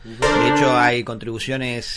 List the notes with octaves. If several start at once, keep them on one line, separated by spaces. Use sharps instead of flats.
D4 A4 A#4 C5 D5